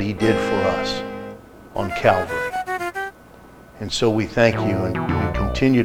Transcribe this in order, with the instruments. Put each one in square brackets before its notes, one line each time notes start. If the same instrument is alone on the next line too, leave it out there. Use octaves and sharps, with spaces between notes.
[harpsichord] G#2 G#4 A#4 [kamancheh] C4
[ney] F4
F5
G#4
B4
F#5
F#4
F4
G4
[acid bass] A2 [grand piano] E3 F#3 E4
[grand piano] B2 [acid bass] E3
[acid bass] F2 [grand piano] D3 F#3 D4
[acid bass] B1 [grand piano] D5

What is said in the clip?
he did for us on Calvary. And so we thank you and we continue